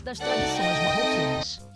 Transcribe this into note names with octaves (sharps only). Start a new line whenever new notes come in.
A3 D#4 F#4 A4 D5 F#5
D#5 G5
A3 C4 D#4 A4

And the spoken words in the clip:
das tradições marroquinas.